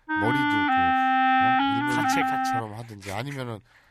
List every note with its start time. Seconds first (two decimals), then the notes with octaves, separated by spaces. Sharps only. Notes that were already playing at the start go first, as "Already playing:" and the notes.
0.09 D#4
0.24 D4
0.69 C4
1.59 C#4
1.81 D4
2.05 C4
2.13 C#4
2.22 C4